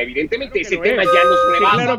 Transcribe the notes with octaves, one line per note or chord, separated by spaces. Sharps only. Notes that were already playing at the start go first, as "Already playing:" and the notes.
C5 D#6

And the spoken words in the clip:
Evidentemente, ese tema ya nos rebasa.